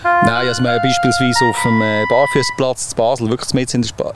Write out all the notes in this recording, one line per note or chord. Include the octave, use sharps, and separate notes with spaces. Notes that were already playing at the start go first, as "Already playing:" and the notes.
F4
F#6
F5
A#5
B5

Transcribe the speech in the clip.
Nein, also wir haben beispielsweise auf dem äh, Barfüßerplatz in Basel wirklich mit in der